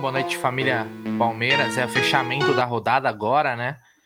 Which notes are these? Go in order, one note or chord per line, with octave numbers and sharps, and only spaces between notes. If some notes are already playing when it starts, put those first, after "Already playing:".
Already playing: F3 B4
F3
A2
A2
A2 A#4 A#5
E3 G#4 G#5
A#2 F#4 F#5